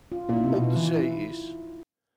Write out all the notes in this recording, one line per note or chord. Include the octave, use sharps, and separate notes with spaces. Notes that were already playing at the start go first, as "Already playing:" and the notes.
F4
A#2 E4
D#4
C3 E4
B2
E3
E4